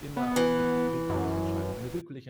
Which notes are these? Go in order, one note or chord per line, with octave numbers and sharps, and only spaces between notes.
B3
E3
F#2